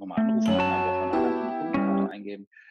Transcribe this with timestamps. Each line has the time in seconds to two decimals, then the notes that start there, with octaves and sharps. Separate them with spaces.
0.17 A3
0.46 F#2 F#7
0.58 F#4 A5
1.13 B3 E4 G4
1.74 G3 C#4